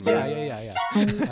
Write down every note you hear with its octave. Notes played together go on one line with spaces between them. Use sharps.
A2 A#4 E5 F5
F5 F#5 A#5 B5 C#6
G#3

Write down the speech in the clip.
Really. Yeah, yeah, yeah, yeah.